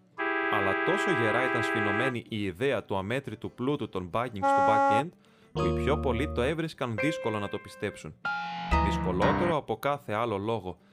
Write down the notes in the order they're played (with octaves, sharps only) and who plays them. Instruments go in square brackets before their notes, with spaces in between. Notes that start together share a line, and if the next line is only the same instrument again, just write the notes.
[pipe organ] E4 G4 G#4
[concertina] C#4
[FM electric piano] D#2 A#3 F4 C#5 D#6
[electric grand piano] C5 C7 D7
[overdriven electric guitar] F3 G#5 [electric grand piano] F6
[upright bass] D2 [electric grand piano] E3 B6 E7 [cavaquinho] D#5 A#5
[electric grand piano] C2 G2 [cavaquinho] A#5